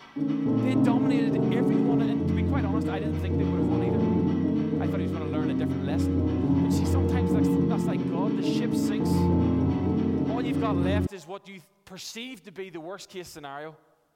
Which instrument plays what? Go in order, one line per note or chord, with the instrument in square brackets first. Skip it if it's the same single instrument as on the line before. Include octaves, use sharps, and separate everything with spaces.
[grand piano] D#3 A3 C#4
A#2 A3 C4 D#4
C#3 A3 C4 D#4
D#3 A3 C#4
C3 D#3 F#3 A3
D#3 A3 C#4
C#3 A3 D#4
F2 C#3 F3 A3
C#3 F3 C4 D#4
D#3 A#3 D#4
F2 D#3 A#3 D#4
C#3 F3 A#3 C#4
A#2 F#3 A#3 D#4
F#2 F3 A3
D#3 A3 C4
D#3 A3 D#4
F#2 D#3 A#3 C#4
D#3 F#3 A#3
C3 F#3 C4 D#4
F#2 C#3 F#3
F2 D#3 A#3 C#4
A#2 F#3 C4 D#4
F#2 C#3 F3
F2 D#3 A#3 C#4
F#2 F3 A#3
C#3 F3 A#3 C#4
C3 F3 A3
C3 F#3 A#3 C#4
D#3 A3 C#4
C3 D#3 A3 D#4
A2 A3 C#4
F2 C#3 F3 A#3
A#2 A3 C4 D#4
F#2 C#3 F#3
D#3 A3 C4
C#3 F#3 C4 D#4
F#2 D#3 A#3 C#4
F2 C#3 F#3